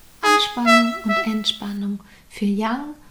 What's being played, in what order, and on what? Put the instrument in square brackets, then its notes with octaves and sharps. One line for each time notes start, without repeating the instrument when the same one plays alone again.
[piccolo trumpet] G#4
E5
E5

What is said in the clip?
Anspannung und Entspannung, für Yang